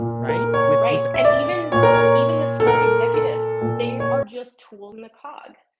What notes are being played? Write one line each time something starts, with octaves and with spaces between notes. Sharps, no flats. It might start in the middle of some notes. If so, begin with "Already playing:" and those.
Already playing: A#2
A#4
C#5
E5
D5
A#2 C#5
A#4
C#5
A4
A#4
A4
A#2
C#5